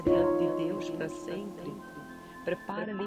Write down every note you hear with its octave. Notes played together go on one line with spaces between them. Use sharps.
D#4 F4 C#5